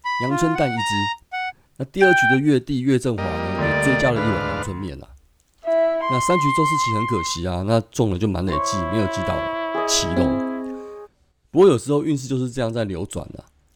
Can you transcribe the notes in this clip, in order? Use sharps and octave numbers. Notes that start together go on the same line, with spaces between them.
B5
F4
F#5
A#5
F#5
G5
G3 A#3 D#5
D2 D5
G#2 D4 B4 F5
E4 E5
C6
E4 C5 C#5
G#4 D#5
C4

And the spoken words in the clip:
阳春蛋一只。那第二局的月帝岳振华呢，也追加了一碗阳春面啊。那三局周思齐很可惜啊，那中了就满累计，没有记到了奇龙。不过有时候运势就是这样在流转的。